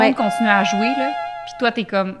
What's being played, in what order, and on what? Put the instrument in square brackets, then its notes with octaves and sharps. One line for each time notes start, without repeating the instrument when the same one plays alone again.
[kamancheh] F5 G#5